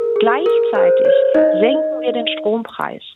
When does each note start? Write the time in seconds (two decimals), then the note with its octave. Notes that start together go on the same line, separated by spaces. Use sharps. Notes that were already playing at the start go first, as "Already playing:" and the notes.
Already playing: G#4 A#4
0.16 G#4
0.46 A#4
0.75 C5
1.05 C#5
1.34 D#4 D#5